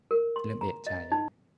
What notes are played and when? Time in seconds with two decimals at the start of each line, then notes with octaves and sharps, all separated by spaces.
0.11 A#4
0.36 C6
0.61 A#5
0.87 D#5
1.12 D#4